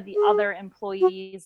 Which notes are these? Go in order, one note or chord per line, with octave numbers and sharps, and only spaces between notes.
G#4
F#4